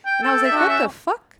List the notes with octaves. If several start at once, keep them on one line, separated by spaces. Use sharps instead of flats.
G5
A4
E5
F#4
E5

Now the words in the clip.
and I was like, "What the fuck?